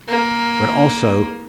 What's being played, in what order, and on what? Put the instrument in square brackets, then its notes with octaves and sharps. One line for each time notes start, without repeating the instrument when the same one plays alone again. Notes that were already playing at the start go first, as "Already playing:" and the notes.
[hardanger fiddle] A#3